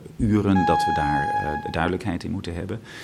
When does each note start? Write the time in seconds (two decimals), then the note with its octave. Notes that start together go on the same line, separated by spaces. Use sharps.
0.56 G#5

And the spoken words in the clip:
uren dat we daar uh, duidelijkheid in moeten hebben.